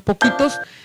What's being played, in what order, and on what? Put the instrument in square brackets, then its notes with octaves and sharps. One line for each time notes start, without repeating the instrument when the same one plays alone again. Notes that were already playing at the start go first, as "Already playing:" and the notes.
[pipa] F3 A#3 D4 [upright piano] G6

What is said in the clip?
poquitos